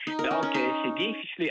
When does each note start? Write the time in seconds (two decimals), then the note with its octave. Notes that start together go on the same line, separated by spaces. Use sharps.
0.07 D#4
0.19 A#4
0.31 C#4
0.43 C#4
0.55 D#4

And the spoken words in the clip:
Donc, c'est bien ficelé.